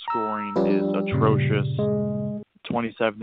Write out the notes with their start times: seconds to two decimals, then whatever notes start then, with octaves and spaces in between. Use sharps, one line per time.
0.08 A#5 E6
0.56 F3 G3 C#4 F4 G4 B4
0.70 D4
1.12 G2 A#2 C#3
1.79 G#3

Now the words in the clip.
scoring is atrocious. 27th